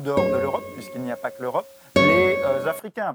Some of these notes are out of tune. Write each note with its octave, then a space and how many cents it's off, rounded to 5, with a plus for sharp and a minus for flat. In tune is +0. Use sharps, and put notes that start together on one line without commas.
C#5 -30
C#5 -5